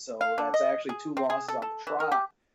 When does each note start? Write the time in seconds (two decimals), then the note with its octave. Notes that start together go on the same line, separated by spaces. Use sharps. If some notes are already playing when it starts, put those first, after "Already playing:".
0.21 F5
0.38 D3
0.54 D#5
0.89 G#4
1.17 C4
1.30 G#4
1.48 A4
1.62 A4
1.87 E3
2.00 A#4
2.12 G4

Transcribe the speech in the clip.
So that's actually two losses on the trot